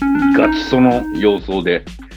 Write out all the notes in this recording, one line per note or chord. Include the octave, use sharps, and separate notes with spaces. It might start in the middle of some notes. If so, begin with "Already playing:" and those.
C#4
D4
C#4
D#4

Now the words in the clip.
ガチその様相で